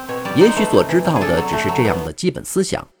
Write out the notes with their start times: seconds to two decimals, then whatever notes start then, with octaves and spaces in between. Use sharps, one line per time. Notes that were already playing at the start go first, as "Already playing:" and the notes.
Already playing: C4
0.09 B2 C#5
0.25 G3 D5
0.41 D#4 C5
0.56 A3 B4
0.73 C3
0.89 E3
1.04 C3
1.16 G#4
1.21 D4 A4
1.37 F#3
1.53 A3
1.69 F#3
1.85 B3